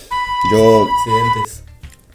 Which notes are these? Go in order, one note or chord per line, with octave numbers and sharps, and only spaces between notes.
B5
B5
B5